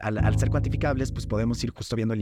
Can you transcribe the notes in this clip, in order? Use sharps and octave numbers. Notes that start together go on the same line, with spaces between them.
G#1 D#2